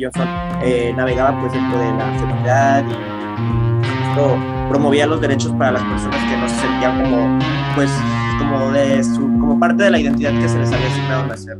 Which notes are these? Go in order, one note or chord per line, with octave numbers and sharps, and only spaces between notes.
F3
C3
C3
C3
C3
A#2
A#2
G#2
A#2
C3
C3
A#2
G#2
A#2
C3
C3
D#3
C#3
A#2
A#2
C#3